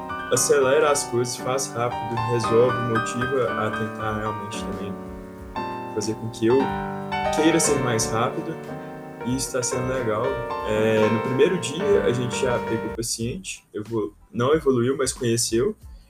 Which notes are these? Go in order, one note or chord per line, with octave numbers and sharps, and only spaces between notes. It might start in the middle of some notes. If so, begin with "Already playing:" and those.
Already playing: F#2 D#3 F#3 C4 C5 D#5 G5 A#5
D6 F#6
G6
F#6
C3 D#3 F#3 C4 C6 D#6
A#5 D6
F#5 A5
D3 G3 D4
G5 A#5
A5 C6
D#3 G3 D4 C6 D#6
D6 F#6
D#6 G6
D#6 G6
A2 A3 D4 D6 F#6
D#6 G6
D6 F#6
A#5 D6
F#2 F#3 A3 D4
A#2 G3 C4 D#4 A5 C6
A5
G2 D3 G3 G5 A#5
F#5 A5
D#5 G5
A#4
A4
D3 F#3 A#3 D4 A4 C5
D#3 F#3 C4
A#4
A#4
A#4
F#2 F#3 C4 D#4 A4 C5
A#4
A#4 D5
A5 C6
D#3 G3 A#3
A#4
A4 C5
G2 D3 A3 D4
A#4
A#4
A#4